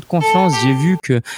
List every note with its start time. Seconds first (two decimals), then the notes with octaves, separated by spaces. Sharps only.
0.21 A4
0.52 G4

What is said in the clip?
de confiance. J'ai vu que